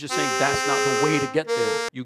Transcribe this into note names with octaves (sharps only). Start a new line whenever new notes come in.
C4 F#4
G4
G#4
G#4
A#3 A#4
A#4
A4